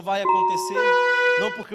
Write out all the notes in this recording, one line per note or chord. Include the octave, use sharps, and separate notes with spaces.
F#4 A#5
B4